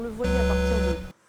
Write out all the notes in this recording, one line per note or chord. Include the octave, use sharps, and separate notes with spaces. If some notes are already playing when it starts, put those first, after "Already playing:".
C#2 F#3 B4